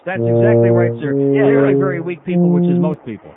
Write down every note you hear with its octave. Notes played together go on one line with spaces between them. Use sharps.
A#2
C#3
F3